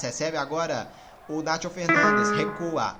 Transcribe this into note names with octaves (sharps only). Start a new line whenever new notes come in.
E4
D4
G#3